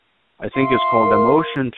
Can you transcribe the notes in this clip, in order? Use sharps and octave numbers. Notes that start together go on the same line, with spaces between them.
F4 E5 C6
A#4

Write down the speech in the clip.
I think it's called a motion